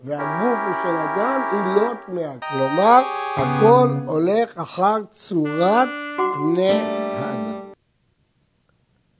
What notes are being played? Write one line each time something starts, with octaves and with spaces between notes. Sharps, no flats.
C#4 E4 G4 A#4
D#5 G5 A#5
G4 G#4 C#5
C#3 B3
D4
F#4 F#5 D6
G3 A3 A#3 D4